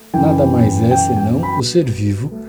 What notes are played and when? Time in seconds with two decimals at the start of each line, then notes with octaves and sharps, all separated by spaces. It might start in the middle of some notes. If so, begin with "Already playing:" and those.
0.14 F#2 E3 G5
0.91 G5
1.16 G5
1.43 B5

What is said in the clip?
nada mais é senão o ser vivo,